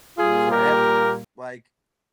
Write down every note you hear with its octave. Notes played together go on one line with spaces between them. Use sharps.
A#2 G3 A#3 F4 G#4
G4 A#4